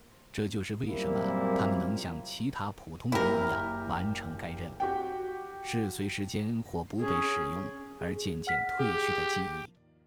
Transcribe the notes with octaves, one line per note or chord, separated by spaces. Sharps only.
F#2 A#2 G3 A#3 C4 E4
F#1 A#3 E4 G4 A#4
F#4 G4 G5
C#4 G#4
G#4
F#5 F6 B6
G4 G#4